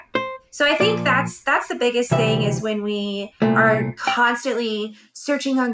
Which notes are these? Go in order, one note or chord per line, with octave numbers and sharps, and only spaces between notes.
C5
A#2 F3 A#3 D5
D2 C3 E3 G3 E5
C2 A#2 A3
G5